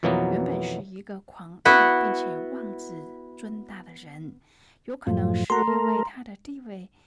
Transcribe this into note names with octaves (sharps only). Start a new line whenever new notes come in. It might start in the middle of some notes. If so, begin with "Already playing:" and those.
F2 B2 E3 F#3 A#3 B3
B3 E4 F#4 B4
F#2 A2 F3
A3 F#4 A#4 A#5 C6
A3 A#4